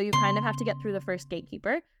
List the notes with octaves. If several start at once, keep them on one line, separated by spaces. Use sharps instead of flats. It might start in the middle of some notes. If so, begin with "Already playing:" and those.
C#3 B3 C6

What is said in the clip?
you kind of have to get through the first gatekeeper,